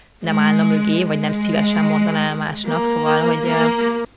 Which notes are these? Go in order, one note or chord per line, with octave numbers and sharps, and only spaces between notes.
G#3
G#3
A#3
A#3